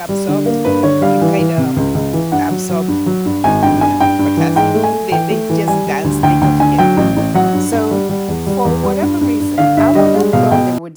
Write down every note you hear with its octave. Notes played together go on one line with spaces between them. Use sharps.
G3
D3
A#3
G2 B4
D3 C#5
G3 F5
E3
E3
C3
C#2
C#2
E3
G2 F#5
F#3
F#3
G2
F#3
G2
G#1 G#5
G2 G5
G2 G#5
G2 G5
G2
E3
G#2 G5
A3
G#5
A3
E3 G5
A3
E3
G3 G#5
G3
D2
D2 G5
D2 G5
D3 G#5
F#3 G5
A1
A1
F#3 F#5
G2
G2
G3
G3
E2
G3
E2
G3
G2
G2
G2
D3 F5
G2 E5
G3 D#5
G#3
B2 F5
B2 G5